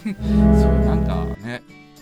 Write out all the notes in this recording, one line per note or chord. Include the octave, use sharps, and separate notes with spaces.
C2 E3 G#3